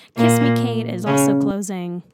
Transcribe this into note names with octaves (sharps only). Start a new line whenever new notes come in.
A#2 A#3
C#3 C#4